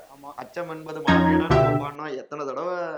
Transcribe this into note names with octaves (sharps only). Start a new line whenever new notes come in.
F2 F3 C#4 D#4 A#5 G#6
C#2 B2 D3 G4 E5